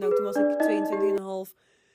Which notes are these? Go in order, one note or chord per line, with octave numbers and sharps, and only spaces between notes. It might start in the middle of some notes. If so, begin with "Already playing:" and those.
G#4
B4
D4 D5
D#4 D#5
G4